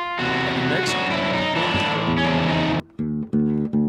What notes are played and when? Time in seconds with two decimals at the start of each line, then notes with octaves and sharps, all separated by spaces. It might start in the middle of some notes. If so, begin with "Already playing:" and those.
Already playing: F4
0.19 E2 C3 F#4
0.83 F4
0.87 F#2 D3 F#4
1.10 E4
1.33 D#4
1.56 A2 E3 D4
2.18 C#4
2.24 F2 C#3 E3 D4
2.48 D#4